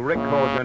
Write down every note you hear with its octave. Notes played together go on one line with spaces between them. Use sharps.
A#1 C#3